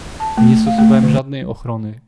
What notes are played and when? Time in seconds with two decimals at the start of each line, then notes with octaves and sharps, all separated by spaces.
0.20 A5
0.37 A3
0.67 F5
0.78 A3
1.03 D3